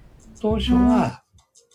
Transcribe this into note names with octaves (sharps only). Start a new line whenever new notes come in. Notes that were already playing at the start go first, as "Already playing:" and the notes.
C2
B3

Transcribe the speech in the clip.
当初は